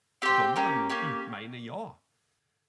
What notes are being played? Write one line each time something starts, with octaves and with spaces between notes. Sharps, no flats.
C4 G4 C5 G5
A#3 C#4 G4
A#3 C#4 G4